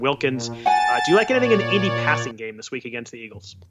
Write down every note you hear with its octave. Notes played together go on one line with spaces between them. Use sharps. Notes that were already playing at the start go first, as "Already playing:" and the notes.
A#2
F#5 G#5 A5 A6
A#2 C#5 D5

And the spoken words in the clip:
Wilkins. Uh, do you like anything in the Indy passing game this week against the Eagles?